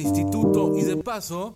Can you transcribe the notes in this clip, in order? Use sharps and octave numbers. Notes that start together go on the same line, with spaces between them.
G2
D#3 G3
D#3